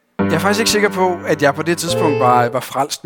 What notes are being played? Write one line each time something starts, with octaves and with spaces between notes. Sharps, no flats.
G2
A#2 G#4 A4 C5